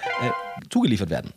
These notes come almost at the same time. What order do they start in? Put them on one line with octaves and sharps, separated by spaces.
G5 B4 F5 C6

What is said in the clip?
äh, zugeliefert werden.